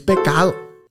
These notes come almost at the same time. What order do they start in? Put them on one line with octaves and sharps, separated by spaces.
C5 F#4 A4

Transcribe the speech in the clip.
pecado.